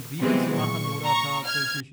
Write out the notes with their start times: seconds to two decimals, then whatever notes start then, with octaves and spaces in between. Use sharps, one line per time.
0.21 C3 E3 F#3 G#3 B3 C4
0.58 A#2 C#6
1.06 A#5 C#6
1.44 F6 G#6